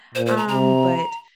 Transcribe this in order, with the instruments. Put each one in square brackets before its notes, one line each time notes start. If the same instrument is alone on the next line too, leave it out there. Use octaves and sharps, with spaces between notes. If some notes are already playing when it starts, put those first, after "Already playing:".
[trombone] A#2 [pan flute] C5
[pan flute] C5
A#5
[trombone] C3 [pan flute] A#5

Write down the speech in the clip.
Um, but